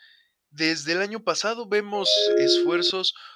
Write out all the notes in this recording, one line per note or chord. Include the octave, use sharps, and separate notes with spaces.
C5
D#5
G#4
F4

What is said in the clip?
desde el año pasado vemos esfuerzos